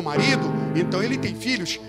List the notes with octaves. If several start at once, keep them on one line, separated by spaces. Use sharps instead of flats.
C3 D#3 G#3 C4